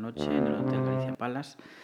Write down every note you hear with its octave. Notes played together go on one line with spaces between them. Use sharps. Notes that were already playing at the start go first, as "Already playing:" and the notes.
D2
C3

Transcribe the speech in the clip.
noche en el Hotel Galicia Palace.